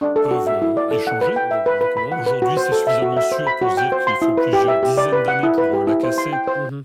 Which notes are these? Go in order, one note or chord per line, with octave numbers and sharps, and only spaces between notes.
D4
A4
F#4
E5
E4
D5
A4
F#5
B4
G5
E5
B4
B4
B5
F#5
B4
F#4
C5
A4
E5
F#4
E5
C5
B5
F#4
G5
C5
C6
E4
B4
G4
E5
G4
D5
B4
F#5
E4
B4
G4
E4
C5
C6
G5
C5